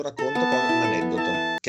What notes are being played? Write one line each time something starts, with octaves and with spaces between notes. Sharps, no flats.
A4 A5
B3
E5
E4
A4
B3
E4 A5
E3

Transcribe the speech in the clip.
racconto con un aneddoto, che